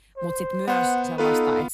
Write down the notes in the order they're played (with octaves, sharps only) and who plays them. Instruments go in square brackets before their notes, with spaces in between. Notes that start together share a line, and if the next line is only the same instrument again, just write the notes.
[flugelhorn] C5
[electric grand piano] B3 C5 [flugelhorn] F#5
[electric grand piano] B3 F4 B4 [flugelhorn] D#4 [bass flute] A4